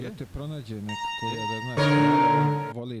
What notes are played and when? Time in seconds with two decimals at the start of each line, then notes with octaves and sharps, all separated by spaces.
0.89 A#5
1.77 D3 D#4 A#4 C#5